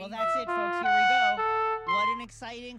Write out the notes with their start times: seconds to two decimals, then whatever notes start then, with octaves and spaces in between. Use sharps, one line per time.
0.18 E5
0.48 F4
0.84 F#5
1.38 A4
1.88 C6